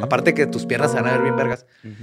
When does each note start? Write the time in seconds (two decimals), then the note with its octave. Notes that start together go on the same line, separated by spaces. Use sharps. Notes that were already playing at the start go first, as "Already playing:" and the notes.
Already playing: C#5
0.15 C#3 F3 A#3
0.79 B2 A#3 B4
1.06 B4
1.12 A#4